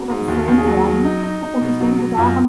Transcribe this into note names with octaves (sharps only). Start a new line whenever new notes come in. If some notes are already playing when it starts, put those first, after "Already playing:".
Already playing: F#4
G#2
D#2 F#4
D#2
G#4
F#3 F#4
F#3
D#4
D#4
D#4
B2
F#3 F#4
F#3
F#2 F4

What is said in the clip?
oder geframed werden. Und ich denke, da haben